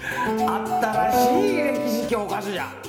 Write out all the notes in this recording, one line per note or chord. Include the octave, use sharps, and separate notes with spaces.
B5
A3 A5
F#5
G5
F#5
G5
F#5
B3
D4
D5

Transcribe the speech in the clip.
あったらしい歴史教科書じゃ。